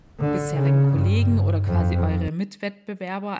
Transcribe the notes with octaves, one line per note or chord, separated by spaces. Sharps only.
D3
C#3
G2
F2